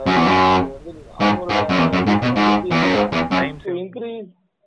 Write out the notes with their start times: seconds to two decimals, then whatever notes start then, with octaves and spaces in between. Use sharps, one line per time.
0.06 F#2
0.16 E2
0.26 F#2
1.21 G#2
1.49 G#2
1.69 F#2
1.78 E2
1.93 F#2
2.07 G#2
2.22 B2
2.36 G#2
2.71 E2
2.82 F#2
2.94 G#2
3.12 E2
3.31 F#2